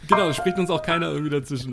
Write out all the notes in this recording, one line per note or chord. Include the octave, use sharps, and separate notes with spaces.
D#5 E5 A#5 C6 D6 G6
F5
D#5
E6 F6 D7 D#7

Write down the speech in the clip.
Genau, da spricht uns auch keiner irgendwie dazwischen.